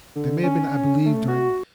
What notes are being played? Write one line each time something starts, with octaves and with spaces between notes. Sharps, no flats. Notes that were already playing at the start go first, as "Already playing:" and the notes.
D3
C#4
C#4
A3
F#4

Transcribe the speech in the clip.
There may have been, I believe, during